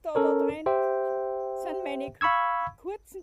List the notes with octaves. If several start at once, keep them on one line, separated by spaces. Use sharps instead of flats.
C#4 A4 A#4 C#5
G4 C5 E5 G5
F5 B5 C#6 E6 G#6